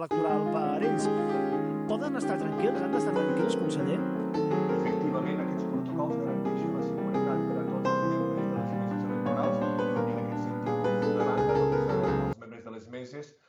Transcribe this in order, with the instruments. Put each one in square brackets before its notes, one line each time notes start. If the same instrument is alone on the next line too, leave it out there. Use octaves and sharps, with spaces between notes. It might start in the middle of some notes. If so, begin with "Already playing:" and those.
[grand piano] D#3 [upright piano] G#4
[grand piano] G#3
F4
C#4
[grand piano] D#3 [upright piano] G4
[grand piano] G#3
[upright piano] G#4
[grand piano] F4
[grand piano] C#4 [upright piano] G4
[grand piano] D#3 [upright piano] G#4
[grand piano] G#3
F4
C#4
[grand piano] D#3 [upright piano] G4
[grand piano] G#3
[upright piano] G#4
[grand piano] F4 [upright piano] G4
[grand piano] C#4
[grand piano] D#3 [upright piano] G#4
[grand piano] F#3
[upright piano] B4
[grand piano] C4
[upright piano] A#4
[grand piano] A3
D#3
F#3
C4
A3
[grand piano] D#3 [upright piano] A4
[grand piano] F#3 [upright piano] G#4
[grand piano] C4 [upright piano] A#4
[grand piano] A3 [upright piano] A4
[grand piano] D#3
F#3
C4
A3
C3
E3
A#3
G3
[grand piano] C3 [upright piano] G#4
[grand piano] E3
A#3
G3
[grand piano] C3 [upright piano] G#4
[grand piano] E3
A#3
G3
[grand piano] C3 [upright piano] C5
[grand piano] E3
A#3
G3
A#2
G3
D4
B3
[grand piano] A#2 [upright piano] C#5
[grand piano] G3 [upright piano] C#5
[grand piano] D4 [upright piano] C5
[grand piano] B3 [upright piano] B4
[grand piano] A#2 [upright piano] A#4
[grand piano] G3
D4
B3
[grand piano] A#2 [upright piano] G#4
[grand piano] G3 [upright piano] B4
[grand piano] D4 [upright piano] A4
[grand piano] B3 [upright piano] G#4
[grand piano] C#2 [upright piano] G#4
[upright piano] A#4
[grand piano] C#3 [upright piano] A4
[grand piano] B3 [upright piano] A#4
[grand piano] F#3 [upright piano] A4
[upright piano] G#4
[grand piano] C#2 [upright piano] A4